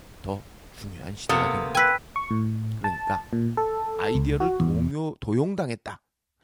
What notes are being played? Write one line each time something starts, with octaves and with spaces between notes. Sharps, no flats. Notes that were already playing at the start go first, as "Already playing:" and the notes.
C3 A#3 B3 A4 D#6
B4 G5 G#5 E6 B6
C#6
A2
A5
A#2
A4
C#2
F#4
E2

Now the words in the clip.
더 중요한 시대가 된 겁니다. 그러니까 아이디어를 동요 도용당했다.